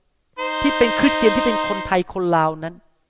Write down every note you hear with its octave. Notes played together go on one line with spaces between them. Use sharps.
D#4 C5